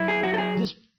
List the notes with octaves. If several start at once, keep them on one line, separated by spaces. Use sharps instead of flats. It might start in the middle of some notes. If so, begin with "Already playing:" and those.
Already playing: F#2 E4
G#4
F#3 F#4
A4
G#4